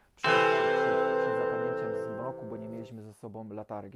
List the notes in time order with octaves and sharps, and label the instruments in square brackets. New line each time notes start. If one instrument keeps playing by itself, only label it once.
[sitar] C3 E3 [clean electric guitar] C4 [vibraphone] A4 [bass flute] B4